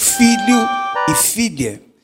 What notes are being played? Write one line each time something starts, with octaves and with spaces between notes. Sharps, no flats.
G5
D6
B4 D5 A#5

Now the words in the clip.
filho e filha.